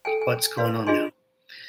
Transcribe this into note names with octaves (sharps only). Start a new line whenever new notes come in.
A4 G5 G#5
G#5
B4 D5 F5 C6
D4 F4 G#4 D#5 G#5 C6